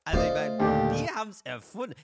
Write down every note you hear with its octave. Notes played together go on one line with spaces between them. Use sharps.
A3 F4 C5 D5 D#5
D#2 A#2 D3 G4